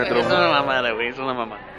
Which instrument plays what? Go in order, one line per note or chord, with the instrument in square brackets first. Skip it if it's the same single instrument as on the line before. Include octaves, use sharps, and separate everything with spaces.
[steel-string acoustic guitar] B2 F3 G#3 [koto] C5 D5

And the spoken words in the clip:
Metrobús. una mamada, güey, es una mamada.